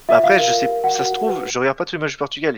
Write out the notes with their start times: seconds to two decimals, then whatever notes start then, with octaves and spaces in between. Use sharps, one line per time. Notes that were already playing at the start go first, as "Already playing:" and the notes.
0.09 F4 E5
0.23 F4 F5
0.39 A#4
0.54 A#4
0.69 G4
0.84 F#4 F#5
0.99 F#4
1.14 F#4
1.29 B4